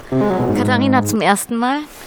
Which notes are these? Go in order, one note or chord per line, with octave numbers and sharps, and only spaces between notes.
C3
G#3
F#3
B2
G#2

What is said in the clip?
Katharina zum ersten Mal.